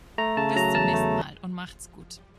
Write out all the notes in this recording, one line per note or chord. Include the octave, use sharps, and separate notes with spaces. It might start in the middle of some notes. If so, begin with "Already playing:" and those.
A3 A#5
C#3 A5
F#3 A#5
E2 A5
A3